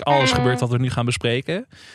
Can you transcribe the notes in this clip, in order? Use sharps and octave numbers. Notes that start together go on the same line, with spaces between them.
D#4
C4
B3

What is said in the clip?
alles gebeurt wat we nu gaan bespreken.